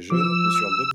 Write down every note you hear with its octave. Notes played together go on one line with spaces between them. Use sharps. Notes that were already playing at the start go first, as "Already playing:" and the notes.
F3 D6 E6